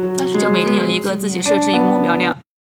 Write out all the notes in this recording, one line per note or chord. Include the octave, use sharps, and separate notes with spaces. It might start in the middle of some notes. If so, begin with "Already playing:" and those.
Already playing: F#3
G#3
D4
B3